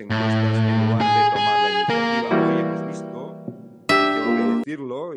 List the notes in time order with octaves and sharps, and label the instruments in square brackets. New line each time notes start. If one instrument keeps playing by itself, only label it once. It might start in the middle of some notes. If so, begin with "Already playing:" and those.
[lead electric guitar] A2
G#4
G#4
A#3 A#4
[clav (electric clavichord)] E3 G3 A#3 E4 F#4
[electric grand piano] D4 G4 [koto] E5
[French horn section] A#3 F4